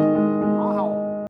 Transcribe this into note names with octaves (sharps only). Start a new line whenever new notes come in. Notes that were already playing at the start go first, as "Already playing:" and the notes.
Already playing: D#3 G#3 D#5
G#3
G#3